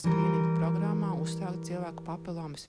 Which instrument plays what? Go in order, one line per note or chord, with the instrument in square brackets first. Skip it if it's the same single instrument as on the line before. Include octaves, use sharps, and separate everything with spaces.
[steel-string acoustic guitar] E3 G3 A#4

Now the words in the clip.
skrīninga programmā uzsākt cilvēku papilomas